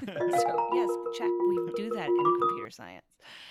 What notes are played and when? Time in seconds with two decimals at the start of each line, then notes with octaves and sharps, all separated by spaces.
0.16 D5
0.20 F4 D#5
0.33 A#4 F5
0.46 G#5
0.54 A#4 A#5
0.72 F4 B5
0.89 A#4
1.06 A#4
1.22 F4
1.40 F4
1.57 A#4
1.74 A#4
1.91 A#4
2.07 F4
2.19 B5
2.25 F4 D6
2.41 A#4 D#6